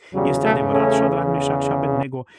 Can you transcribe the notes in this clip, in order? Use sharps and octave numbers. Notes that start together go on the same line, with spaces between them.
E2 C#3 F#3 G3
F#3 A3
A3 C#4